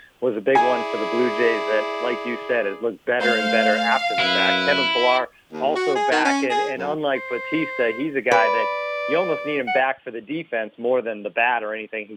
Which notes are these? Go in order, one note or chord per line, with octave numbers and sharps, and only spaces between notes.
E4 G#4 D5 G#5
A3 C5 F5
F#2 E4 B4
D#2
F#4
G#4
D#3
C#4
G#4
F#2
C5
B4 D5
F#5